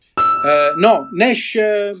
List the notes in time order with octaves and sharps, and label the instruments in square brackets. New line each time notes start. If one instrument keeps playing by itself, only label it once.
[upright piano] E6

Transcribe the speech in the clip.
Eh, no, než,